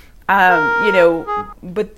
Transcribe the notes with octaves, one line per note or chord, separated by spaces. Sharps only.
A#4
G#4